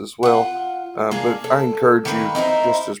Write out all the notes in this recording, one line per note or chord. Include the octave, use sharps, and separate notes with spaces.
F4 F#5
A#3 D4 G#4
A4
D#3 A#3 B4
D#4 E4 A#4 C5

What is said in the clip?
as well. Uh, but I encourage you, just as